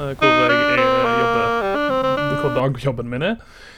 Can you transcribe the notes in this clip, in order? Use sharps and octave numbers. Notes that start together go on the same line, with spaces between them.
D#4
D4
C4
A#3
G3
D4
C4
C4
D4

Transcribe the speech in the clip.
hvor jeg er, jobber Hvor dagjobben min er.